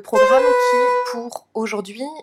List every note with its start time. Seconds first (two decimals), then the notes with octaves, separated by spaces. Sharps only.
0.15 C5
0.25 C5
0.36 B4